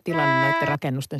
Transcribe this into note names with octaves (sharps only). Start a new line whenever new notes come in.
E4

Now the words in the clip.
tilanne noiden rakennusten